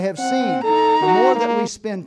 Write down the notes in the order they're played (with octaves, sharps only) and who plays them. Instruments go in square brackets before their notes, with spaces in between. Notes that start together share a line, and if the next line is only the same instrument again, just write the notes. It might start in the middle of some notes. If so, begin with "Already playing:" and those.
[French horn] C4 [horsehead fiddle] F#5
[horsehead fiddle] D#4 A#5 [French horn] A4
[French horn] F#4
A#3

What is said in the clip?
have seen. The more that we spend